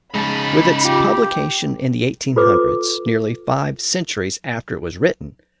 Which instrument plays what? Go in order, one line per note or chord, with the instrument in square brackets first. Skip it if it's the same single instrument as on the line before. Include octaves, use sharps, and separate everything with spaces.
[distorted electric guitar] C#3 D#4 [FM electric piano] G#3 A5 [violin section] B5
[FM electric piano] F4 [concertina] G4
[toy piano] F4 A4 B4 D6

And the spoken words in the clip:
With its publication in the 1800s, nearly five centuries after it was written,